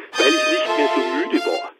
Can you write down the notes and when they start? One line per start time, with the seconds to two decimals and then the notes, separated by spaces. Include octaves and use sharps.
0.15 D#5 D#6 G6 A6
0.65 F4 A4 E5
1.35 F5